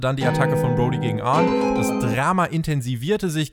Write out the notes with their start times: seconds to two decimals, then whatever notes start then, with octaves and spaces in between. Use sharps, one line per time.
0.20 G#2 D#3 G3 B3 B4
1.33 C3 F3 G#3 C4 B4
1.47 B4
1.61 G#5
1.75 G5
1.89 D#5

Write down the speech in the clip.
Dann die Attacke von Brody gegen Arn. Das Drama intensivierte sich.